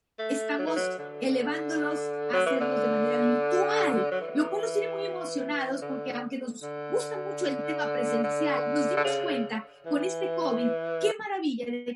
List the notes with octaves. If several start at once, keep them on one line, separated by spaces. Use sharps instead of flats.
A3
F#3
E3
F#3
D3
F#3
E3
D3
F#3
E3
D3
D3
D3
D3
C#3
E3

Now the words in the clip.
estamos elevándolos a hacerlos de manera virtual, lo cual nos tiene muy emocionados porque aunque nos gusta mucho el tema presencial, nos dimos cuenta con este COVID Qué maravilla de